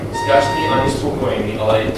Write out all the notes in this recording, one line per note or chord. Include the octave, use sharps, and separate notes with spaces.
A#5